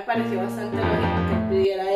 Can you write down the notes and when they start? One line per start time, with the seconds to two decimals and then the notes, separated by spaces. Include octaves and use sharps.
0.14 A#2 A#3
0.72 G2 G3
0.82 F2 F3
0.92 F2 F3
1.03 F2 F3
1.17 F2 F3
1.32 A2 A3